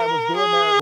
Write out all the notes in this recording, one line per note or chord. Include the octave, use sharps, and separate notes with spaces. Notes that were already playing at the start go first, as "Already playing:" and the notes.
Already playing: A#4
G#4